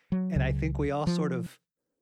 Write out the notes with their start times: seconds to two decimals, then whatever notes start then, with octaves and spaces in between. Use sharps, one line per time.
0.12 F#3
0.36 C#2 C#3
1.07 F3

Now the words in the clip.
and i think we all sort of